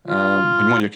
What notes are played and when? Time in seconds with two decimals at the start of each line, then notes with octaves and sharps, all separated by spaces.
0.08 F4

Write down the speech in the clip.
Hogy mondjak